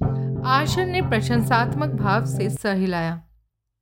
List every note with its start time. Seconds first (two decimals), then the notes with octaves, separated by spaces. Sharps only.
0.01 C3 F3 A3
0.35 C3
0.68 F2
1.01 C3
1.31 F3
1.34 C3 D#3 G3
1.51 F3 A3
1.68 C3 D#3
1.85 D3
2.00 C3 D#3
2.17 D#3
2.33 D#3 G3